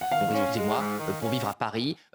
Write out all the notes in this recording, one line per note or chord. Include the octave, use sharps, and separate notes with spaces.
F#5
D#3 F5
C#4
G#3
G#2
D#3
C#4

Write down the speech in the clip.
Bon, mmh. excusez-moi, pour vivre à Paris,